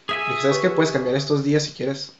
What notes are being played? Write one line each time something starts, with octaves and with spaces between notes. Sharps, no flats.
G#4 E5 G#5
G4 B4 C#6